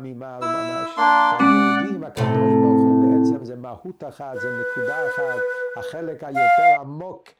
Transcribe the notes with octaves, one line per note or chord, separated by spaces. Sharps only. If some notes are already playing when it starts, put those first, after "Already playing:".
E4 E6
A#3 D4 C6
G#3 C#4 D5 F#5 D6
A2 C3
B4
F5